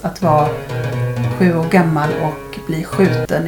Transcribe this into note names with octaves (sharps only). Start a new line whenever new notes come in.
B2
D#3
C#3
B2 D#3
C#3
B2
B2
G#2
B2
C#3
D#3
C#3
C#3
B2 D#3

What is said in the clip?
att vara sju år gammal och bli skjuten